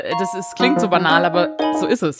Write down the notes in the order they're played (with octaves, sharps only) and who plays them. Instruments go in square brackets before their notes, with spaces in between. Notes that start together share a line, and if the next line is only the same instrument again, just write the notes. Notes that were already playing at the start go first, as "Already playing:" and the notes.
[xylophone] F5 A#5 C#6
[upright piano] F#3 [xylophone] F5 B5 D#6 F#6
[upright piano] F3
F#3
[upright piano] C#4 [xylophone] D#5 G#5 D#6 F#6
[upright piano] D#4
[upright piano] D#4 [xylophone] A#4 C#5 G#5 B5
[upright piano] D#4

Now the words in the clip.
das ist, klingt so banal, aber so ist es.